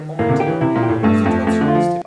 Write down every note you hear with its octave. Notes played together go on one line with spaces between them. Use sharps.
A2 A#3
C3
D3
G4
E3
C3 E4
A#2
G4
A2
G2 A3
F2 A3
F2 A3
D3
F4
F3